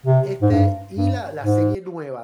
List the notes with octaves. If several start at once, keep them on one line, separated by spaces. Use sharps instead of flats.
C3
G#2
G2
G2
G#2